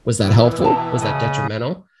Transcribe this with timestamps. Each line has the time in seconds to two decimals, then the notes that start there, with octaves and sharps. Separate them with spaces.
0.20 B2 E3
0.64 G5 A5 A#5
1.01 C#3 D#5 D#6